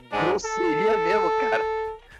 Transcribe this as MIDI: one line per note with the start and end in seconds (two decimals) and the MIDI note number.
0.12 0.32 44
0.12 0.32 56
0.12 0.32 62
0.44 1.92 69